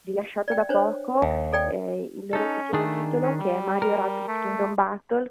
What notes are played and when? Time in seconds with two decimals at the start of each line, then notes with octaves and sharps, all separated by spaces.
0.48 D5 G5
0.69 D4 C5 C#5
1.22 D#2
1.53 A4 D5 G5
2.33 C#4 D#4 A4
2.73 D#3 A3 D4 G#4
3.23 C#4
3.39 G3
3.82 A#4
4.28 A3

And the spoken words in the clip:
rilasciato da poco eh, il loro ultimo titolo che è Mario Rabbids Kingdom Battle,